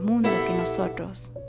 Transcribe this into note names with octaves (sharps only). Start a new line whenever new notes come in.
E4 G4 A4 E5 F#5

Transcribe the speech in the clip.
mundo que nosotros